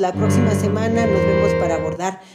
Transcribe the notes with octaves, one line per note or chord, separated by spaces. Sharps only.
G2 D3 F#3
E2 A#4 C5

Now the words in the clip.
La próxima semana nos vemos para abordar